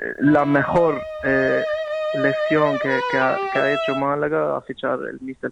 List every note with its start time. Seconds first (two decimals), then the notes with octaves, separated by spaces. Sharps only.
0.25 E4
0.58 D#5
1.23 D#5
1.90 D#5
2.88 B4
3.21 G4
3.55 E5